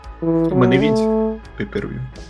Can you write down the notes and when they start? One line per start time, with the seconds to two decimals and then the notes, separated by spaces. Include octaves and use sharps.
0.22 E3
0.51 F#3
0.81 A3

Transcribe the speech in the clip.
В мейн-ивенте Pay-Per-View.